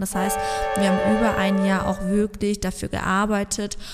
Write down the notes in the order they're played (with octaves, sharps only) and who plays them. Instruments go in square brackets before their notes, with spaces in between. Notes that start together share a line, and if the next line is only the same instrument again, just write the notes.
[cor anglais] A4 [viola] C#5 [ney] D5 [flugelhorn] G5